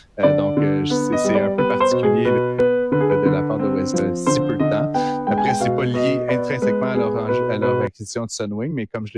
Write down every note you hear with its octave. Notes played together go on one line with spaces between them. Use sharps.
D3 D5
D3
B3
D#5
G3
D5
B3 B4
C5
B2
G#4
B2 B4
B3 B4
D3 B4
G#4
B4
D3
C4
F3
D3 C5
D3 D#5
B3 G5
G#3 G5
G#5
G5
B2 F5
B2 D#5
B3 D5
G#3 B4
B3 G#4
B2 B4
B2 B4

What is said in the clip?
Euh, donc, euh, c'est un peu particulier de la part de West euh, si peu de temps. Après, c'est pas lié intrinsèquement à leur, à leur acquisition de Sunwing, mais comme je